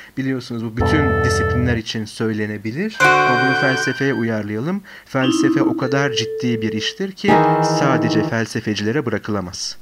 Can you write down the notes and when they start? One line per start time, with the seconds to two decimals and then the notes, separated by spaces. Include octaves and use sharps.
0.80 E2 G2 B2 A4
3.00 D3 F#4 C5 F#6 G6 D7
5.21 C4 C#4 D#4 E4
5.82 A4
7.28 D#3 E3 D#4 G#4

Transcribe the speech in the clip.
Biliyorsunuz bu bütün disiplinler için söylenebilir ama bunu felsefeye uyarlayalım. Felsefe o kadar ciddi bir iştir ki sadece felsefecilere bırakılamaz.